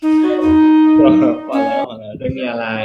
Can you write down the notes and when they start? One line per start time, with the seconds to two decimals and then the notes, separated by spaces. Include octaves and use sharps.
0.02 D#4
0.23 F#4
0.41 D#4
1.53 C#4